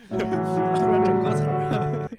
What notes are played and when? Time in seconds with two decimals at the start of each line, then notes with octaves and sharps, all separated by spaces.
0.11 A2 F#3
0.34 E3
0.57 E3
0.79 A2
1.02 G3
1.25 D3
1.48 F#4
1.71 D3